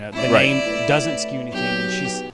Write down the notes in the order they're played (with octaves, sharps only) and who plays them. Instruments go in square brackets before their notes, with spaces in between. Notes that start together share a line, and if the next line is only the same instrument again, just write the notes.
[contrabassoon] F1 [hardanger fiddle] E4 D5
[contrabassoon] A2 [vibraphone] B4
[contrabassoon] B1 [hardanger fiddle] G4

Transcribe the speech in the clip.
know, the Right. name doesn't skew anything, and she's,